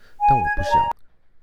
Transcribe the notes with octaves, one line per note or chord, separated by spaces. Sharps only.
G#5
G#6
D5
A#5